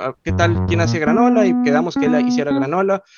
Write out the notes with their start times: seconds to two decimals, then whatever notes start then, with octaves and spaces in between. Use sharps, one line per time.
0.29 F#2
0.42 G#2
0.55 F#2
0.68 F#2
0.73 G#2
0.84 A#2
1.07 A#3
1.18 B3
1.96 C#4
2.06 B3
2.51 C#4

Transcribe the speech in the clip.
¿qué tal? ¿Quién hace granola? Y quedamos que él hiciera granola.